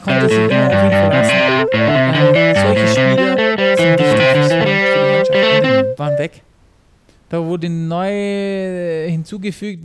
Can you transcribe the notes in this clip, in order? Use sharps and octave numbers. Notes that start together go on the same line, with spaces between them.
C3
C5
A4
A2
C3 D5
G2
G2
C3
A2
C3
G4
A4
C5
A2 D5
D3 E5
C3
D3
C5
E3 D5
G2
C5
A2
C3
C4
A3
G3 C5
E3
D3
A2
C3
D3
E3
A3
G3
C5
G3
A3
C4
D5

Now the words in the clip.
konnte sich immer auf ihn verlassen. Ähm, solche Spieler sind wichtig fürs, für die Mannschaft und die mhm. waren weg. Da wurde neu hinzugefügt,